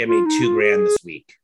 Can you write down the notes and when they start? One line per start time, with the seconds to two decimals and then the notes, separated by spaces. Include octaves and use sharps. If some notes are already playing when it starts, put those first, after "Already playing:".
0.08 F4
0.26 D#4
0.43 F4
0.61 G#4